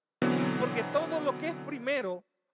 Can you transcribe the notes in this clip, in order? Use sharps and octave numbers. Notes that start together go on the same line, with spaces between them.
B2 D3 E3 F#3 B3 C4